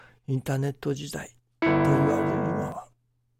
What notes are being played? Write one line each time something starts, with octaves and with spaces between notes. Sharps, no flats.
G1 E4 C#7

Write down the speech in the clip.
インターネット時代と言われる今は、